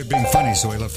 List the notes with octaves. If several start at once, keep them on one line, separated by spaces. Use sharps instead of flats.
G5
C5
G5